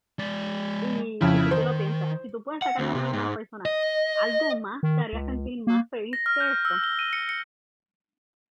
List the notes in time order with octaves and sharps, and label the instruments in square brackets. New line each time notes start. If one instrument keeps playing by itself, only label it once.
[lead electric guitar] G#3 D5
[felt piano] F2 C#3 [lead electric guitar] E4
[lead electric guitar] D#3 [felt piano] C5
[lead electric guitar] F#5
D2
C3
G#2
D#5
[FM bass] D#3
C#2
A#3
[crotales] A#6
F6
G6
E6
G7
D#7
C#7
C#7